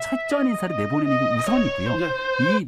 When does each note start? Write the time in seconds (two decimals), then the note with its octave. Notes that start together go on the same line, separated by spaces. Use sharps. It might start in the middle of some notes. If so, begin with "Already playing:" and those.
Already playing: E5
0.30 D#5
0.69 D#5
1.08 D#5
1.46 C#5
1.86 C5